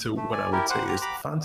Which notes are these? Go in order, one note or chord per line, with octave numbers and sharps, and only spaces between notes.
A3
D5 G#5
E4 G4 A#4
C5 F#5
G4 A#5
A#5 B5 D6